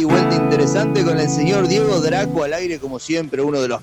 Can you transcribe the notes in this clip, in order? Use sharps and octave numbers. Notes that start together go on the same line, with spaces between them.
C#3 E3 A3 B3